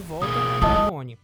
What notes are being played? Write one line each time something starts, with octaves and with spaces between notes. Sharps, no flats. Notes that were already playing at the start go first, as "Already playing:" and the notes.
B2 A#3 G#4 D#6
F#3 G#3 A3 E4 D#5 A5 D#6